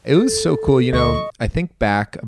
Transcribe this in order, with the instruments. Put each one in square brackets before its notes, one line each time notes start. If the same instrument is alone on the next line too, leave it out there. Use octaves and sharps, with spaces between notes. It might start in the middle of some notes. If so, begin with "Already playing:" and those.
[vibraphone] A4
[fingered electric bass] D2 [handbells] D#5 [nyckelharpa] C#6